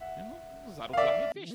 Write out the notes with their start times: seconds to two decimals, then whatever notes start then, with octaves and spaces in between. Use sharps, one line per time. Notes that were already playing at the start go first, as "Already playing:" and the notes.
Already playing: E5 F#5
0.93 F5
0.97 D5 E5